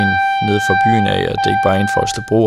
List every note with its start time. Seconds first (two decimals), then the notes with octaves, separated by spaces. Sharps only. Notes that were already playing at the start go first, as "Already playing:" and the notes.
Already playing: G5
1.38 G5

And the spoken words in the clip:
en nede for byen af, at det ikke bare er en for Holstebro